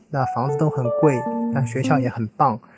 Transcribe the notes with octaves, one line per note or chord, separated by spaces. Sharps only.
F#5
A4
D5
A5
A#3
A#2
C4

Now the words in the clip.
那房子都很贵，但学校也很棒，